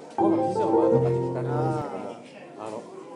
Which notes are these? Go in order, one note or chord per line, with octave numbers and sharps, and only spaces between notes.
A2 E3 G5
C5
A4
A#4
C5
F2 C3 F3 A#4
A2 E3